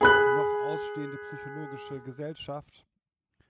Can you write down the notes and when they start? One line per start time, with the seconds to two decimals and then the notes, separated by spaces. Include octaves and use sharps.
0.01 G#4 B5 F#6